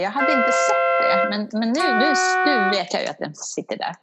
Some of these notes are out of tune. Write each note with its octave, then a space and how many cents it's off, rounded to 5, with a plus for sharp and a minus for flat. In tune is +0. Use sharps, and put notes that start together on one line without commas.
C5 +0 F5 -45
F#4 +0 D6 +25